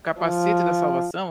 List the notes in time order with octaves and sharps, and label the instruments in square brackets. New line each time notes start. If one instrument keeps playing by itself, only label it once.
[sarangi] F3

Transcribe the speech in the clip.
capacete da salvação,